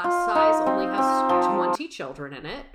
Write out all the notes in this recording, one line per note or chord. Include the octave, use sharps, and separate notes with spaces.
F4
D#4
C4
C4
F3